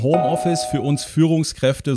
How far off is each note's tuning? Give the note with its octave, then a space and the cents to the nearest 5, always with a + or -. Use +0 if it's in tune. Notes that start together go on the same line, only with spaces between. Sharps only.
D#5 +0 F#5 +0